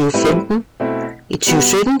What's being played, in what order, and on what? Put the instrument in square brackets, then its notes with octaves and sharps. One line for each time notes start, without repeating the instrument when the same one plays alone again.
[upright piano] A2 G3 C4 E4 B4
B2 A3 C4 E4
B2 G3 B3 F#4 B4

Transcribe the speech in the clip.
I 2017